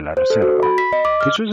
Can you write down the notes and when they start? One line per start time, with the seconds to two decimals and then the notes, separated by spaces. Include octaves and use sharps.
0.17 C5
0.30 A4
0.42 F#4
0.63 B5
0.78 B6
0.93 D#5
1.05 D6
1.21 F6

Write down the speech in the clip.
la reserva. Jesús